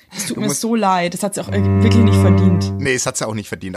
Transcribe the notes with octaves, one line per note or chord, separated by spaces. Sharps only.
G2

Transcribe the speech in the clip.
Es tut mir so leid, das hat sie auch äh, wirklich nicht verdient. Nee, es hat sie auch nicht verdient.